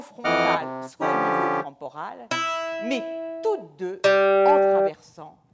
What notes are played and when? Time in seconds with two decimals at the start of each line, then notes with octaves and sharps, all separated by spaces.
0.25 F2 E3 D#5 F#5 D6 F6
0.60 C3
1.01 D3 F3 C#4 G4
2.31 E4
4.04 G3